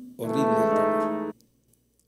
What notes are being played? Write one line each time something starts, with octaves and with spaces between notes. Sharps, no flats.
E3 A3
E3
G#3
E4
D#4